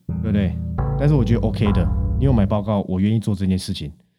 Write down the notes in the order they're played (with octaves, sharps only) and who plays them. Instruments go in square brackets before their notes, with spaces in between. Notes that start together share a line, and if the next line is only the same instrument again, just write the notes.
[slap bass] E2 A#2 G3
[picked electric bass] A1 [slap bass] C#3
[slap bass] G2 A#2 E3
[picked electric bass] E1 B1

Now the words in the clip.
对不对？但是我觉得 OK 的，你有买报告，我愿意做这件事情。